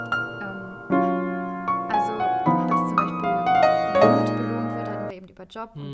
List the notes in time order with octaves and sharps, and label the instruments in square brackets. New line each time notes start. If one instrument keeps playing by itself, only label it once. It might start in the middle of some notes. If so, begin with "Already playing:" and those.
Already playing: [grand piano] A#2 F6
F6
F#3 C#4 F4
C#6
G#5
F#5
F3 B3 D#4 B5
C#6
D#6
F5
F#5
F5
D#5
C#5
A#2 G#3 D#4 D#5